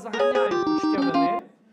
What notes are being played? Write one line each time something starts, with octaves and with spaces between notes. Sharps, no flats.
A#4
G#4 C#5
G#4 C5
F4 G4
D#4
D#4
C#4 G4
C#4 F4